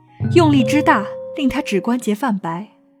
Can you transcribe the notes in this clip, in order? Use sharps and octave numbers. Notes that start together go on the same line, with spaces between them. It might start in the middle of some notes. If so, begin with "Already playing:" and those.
G#2 C3 A3
C5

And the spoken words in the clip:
用力之大令他指关节泛白，